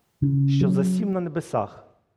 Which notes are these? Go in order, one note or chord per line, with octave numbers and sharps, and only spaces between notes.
C#3
F#3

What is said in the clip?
що засів на небесах